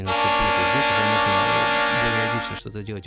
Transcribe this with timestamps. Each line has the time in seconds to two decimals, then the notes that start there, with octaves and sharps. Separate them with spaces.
0.08 A#3 C#4 D4